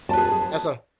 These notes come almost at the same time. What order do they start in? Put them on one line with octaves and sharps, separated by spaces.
A5 B4 G#4